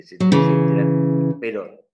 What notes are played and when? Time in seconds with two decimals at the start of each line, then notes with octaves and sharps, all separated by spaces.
0.20 F#3
0.32 C#3 E3